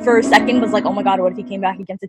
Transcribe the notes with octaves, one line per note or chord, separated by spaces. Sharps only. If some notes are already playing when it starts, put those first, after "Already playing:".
Already playing: A3 B3 D#4
B2 C#4
F#3 C#4 E4
A3 D#4 F#4
B2 D#4 F#4
B2
B2
B2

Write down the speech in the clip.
for a second, was like, oh my God, what if he came back against a